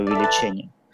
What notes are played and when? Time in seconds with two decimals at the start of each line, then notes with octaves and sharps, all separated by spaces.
0.07 D5
0.11 A4
0.15 E5
0.20 B4
0.24 A5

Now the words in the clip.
увеличение.